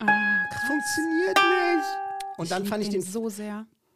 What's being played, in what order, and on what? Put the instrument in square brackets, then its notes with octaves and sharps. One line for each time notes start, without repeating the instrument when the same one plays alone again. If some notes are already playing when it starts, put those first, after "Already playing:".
[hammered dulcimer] G#5
[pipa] G4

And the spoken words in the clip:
Ah, Das krass. funktioniert nicht. Und dann lieb fand ich den, so sehr.